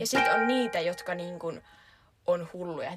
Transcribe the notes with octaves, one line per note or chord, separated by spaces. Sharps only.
A#4 C5 G5 G#5 A#6 D7